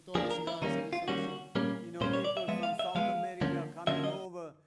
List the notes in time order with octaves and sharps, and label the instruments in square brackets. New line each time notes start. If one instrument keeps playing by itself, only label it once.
[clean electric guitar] F3 A#3 D4 G#4
A#4
E4
D#3 G3 A#3 C#4 D#4
F4
D#3 G3 A#3 C#4 F#4
A#2 G3 A#3 C#4
A#2 G3 A#3 C#4 C5
C#5
D5
E5
F3 G#3 B3 E5
F5
E5
F3 G#3 B3 F5
D3 F3 A#3 C#4
D3 F3 A#3 C#4 E5
D#5